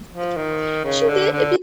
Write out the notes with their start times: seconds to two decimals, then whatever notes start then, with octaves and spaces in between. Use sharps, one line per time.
0.13 F3
0.37 D#3
0.85 C#3
1.08 D3
1.33 D3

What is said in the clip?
gittik. Şimdi, eee, bir